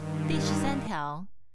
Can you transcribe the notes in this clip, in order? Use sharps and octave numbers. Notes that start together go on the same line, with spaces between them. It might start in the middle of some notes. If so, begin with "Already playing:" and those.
Already playing: G2 D#3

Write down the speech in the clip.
第十三条，